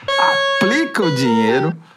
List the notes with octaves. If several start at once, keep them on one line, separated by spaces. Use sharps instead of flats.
C#5
B4
A#4
G4